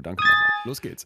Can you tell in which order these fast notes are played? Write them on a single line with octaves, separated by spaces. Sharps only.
D#6 G#5 A6